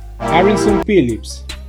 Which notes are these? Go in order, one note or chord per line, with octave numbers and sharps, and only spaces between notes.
A#2 G3 A#3 E4 G4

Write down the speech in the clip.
Harrison Phillips,